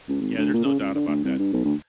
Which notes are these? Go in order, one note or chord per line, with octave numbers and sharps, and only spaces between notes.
C#2
G#1
D2
A#2
C#3
C#2
D3
D2
C2
G2
B1
D2